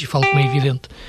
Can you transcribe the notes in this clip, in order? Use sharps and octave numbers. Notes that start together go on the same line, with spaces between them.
G4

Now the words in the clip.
E falo como é evidente